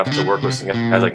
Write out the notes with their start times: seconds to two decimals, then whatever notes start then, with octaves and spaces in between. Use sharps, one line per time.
0.06 C3
0.11 D3
0.43 C3
0.74 A#2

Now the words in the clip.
enough to work with some guys like